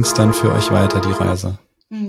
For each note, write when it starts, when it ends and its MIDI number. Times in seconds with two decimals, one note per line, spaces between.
0.02 1.32 57
0.02 1.32 64
0.02 1.32 65
0.02 1.32 68
0.02 1.32 70